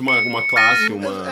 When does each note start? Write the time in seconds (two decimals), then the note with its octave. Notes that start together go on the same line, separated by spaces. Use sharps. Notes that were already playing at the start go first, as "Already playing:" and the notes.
0.08 C#7
0.56 F6 A6 A#6 D#7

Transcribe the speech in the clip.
uma, uma classe, uma.